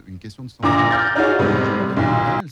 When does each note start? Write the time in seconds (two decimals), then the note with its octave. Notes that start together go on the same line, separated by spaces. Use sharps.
0.63 A#1 A#2 D3 A#5 D6 A#6
0.91 F6 G6 A6
1.15 D4 D#4 F4 F#4 G#4 C#5
1.39 A2 C3 G3 G#3 B3
1.80 G3
1.97 B1 A#2 D#3